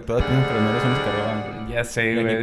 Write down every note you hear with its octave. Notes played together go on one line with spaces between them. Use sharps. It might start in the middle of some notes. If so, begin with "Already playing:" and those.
D2 G3 G#3 D4 G#4 F#5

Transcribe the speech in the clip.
Todos piensan que los negros son los que roban, güey. Ya sé, güey.